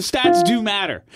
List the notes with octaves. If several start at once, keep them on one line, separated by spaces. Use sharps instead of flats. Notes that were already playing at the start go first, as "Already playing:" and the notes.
F4